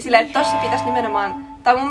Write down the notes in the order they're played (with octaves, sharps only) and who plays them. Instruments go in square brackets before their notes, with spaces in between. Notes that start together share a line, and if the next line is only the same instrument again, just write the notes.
[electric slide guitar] C#4 E5 [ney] A5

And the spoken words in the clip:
Sillä, että tossa pitäisi nimenomaan, tai mun